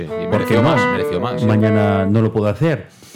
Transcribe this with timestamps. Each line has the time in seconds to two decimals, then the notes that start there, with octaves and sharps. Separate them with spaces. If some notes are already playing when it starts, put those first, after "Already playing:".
0.09 A3
0.31 B3
0.53 D4
0.75 B3
0.97 D3
1.19 B2
1.40 B2
1.62 A3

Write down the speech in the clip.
y ¿Por mereció no? más, mereció más, sí. Mañana no lo puedo hacer.